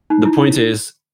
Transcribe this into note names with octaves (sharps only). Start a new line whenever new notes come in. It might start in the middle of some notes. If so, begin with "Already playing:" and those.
D#4
E4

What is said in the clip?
the point is